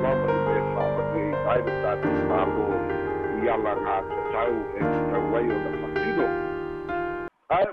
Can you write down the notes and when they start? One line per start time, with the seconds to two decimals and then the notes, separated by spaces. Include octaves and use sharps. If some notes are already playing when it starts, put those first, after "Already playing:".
Already playing: G1 G2 F3 C5
0.11 C5
0.28 A#4
0.46 G#4
0.80 D5
0.98 A#4
1.15 A#4
1.33 C5
1.67 G4
2.03 F2 D#3 A#3 D4 G4
2.30 G#4
2.37 A#4
2.71 F4
2.89 G4
3.07 G#4
3.24 G4
3.41 G#4
3.76 A#4
4.10 G#4
4.17 A#4
4.25 G#4
4.46 G4
4.80 D#2 D#3 A#3 D4 F4
5.15 G#4
5.50 G4
5.73 G4
5.96 G4
6.19 F4
6.89 F4